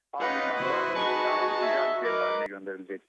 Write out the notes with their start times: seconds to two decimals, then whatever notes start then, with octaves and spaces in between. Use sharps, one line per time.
0.20 C#4 D#4 F4 G4 B4 D#5 F#5
0.56 C3 E4 F#4 C5 D#6
0.95 D#4 F#4 G#4 D#5 A5 C#6
1.62 E5
2.04 A#4 B4 D#5 D6